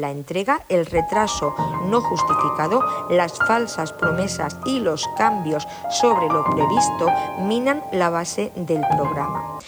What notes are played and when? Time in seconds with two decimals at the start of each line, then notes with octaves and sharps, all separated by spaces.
0.97 G#5
1.13 A#5
1.28 D6
1.43 C6
1.58 F1 D#2 D#3 A#5
1.74 C6
2.04 A#5
2.19 C6
2.29 D#6
2.39 D6
2.80 D#6
3.40 F6
4.02 F1 F2 C3 F6
4.63 D#6
5.03 A#5
5.16 G5
5.25 G#5
5.84 F5
6.00 G#5
6.11 A#5
6.16 C6
6.30 D6
6.45 G1 F2 C3 D#3 C6
6.60 A#5
6.77 G#5
7.07 G5
8.76 F5
8.83 G5
8.90 F1 D#2 D3 G#5
9.05 C6
9.21 D6
9.35 A#5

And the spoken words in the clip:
la entrega, el retraso no justificado, las falsas promesas y los cambios sobre lo previsto minan la base del programa.